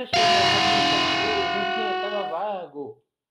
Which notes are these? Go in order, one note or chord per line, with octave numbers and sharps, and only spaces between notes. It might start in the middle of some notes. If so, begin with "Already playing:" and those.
F#4 F5